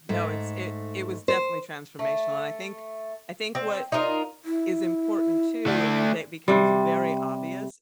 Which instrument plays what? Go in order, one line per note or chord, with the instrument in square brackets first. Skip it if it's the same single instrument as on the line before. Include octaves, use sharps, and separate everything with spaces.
[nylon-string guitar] G#2 A3
C5
[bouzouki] A3
C4
D#4 F4 A#4 D#5
[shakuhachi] E4
[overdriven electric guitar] A3 D4
[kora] C3 G3